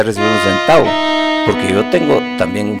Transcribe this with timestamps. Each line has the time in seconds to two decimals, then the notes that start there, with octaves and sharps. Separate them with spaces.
0.17 F4 D#5
0.85 D#4 E5
1.55 B3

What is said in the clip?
ha recibido un centavo porque yo tengo también un